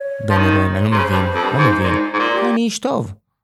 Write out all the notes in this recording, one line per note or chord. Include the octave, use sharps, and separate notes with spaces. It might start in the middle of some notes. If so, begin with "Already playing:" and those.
Already playing: C#5
F3
D#3
C3
C#3 C#5
C5
G2
F2
G2
G#2
A#2
G#2
G#2
A#2 F4
G4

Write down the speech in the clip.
בין אלוהים, אני לא מבין, לא מבין. אני איש טוב.